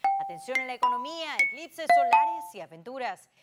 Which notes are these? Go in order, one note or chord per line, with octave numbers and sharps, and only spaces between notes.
G5
C7
B5
C#7
F5
A5